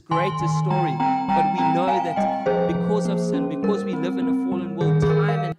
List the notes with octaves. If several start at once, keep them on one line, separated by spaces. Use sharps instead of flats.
D#3 G#5 C6
D#3
G3 G5 A#5
C4 G5 A#5
G3 G5 A#5
C4 G5 A#5
C4 F5 G#5
G3 D#5 G5
F3 G#4 C5
F3
A#3
C#4
G3 A#4
C4
C4
G3
D#3 G#4
G#4
D#3 A#4
F5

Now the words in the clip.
greater story, but we know that because of sin, because we live in a fallen world, time and